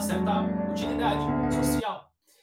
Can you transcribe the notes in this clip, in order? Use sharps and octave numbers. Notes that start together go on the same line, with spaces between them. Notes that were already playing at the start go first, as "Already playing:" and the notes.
Already playing: F2 G#3 D4
F#3
A#3 D4
D4
D2
D3
D2 B3
B3
D2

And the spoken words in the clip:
certa utilidade social.